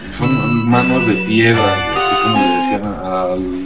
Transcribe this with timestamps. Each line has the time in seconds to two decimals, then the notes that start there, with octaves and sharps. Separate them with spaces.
0.19 D3 B5 E6
0.72 F#3 B4 E7
1.53 G2 D5 F#5 A5 F#6 C7
1.95 F4 G4 F#5 D#6 F7
2.34 C4 C5 G#5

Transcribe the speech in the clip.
son manos de piedra, así como le decían al,